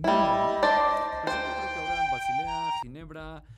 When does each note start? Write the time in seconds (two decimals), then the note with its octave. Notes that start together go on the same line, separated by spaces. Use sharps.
0.04 G3 E4 D#5
0.63 D4 C5 D5
1.27 C5 G5
2.47 A#5